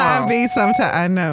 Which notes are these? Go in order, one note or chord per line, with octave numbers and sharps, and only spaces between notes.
F#5
F#5
C5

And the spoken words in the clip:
how I be sometimes. I know.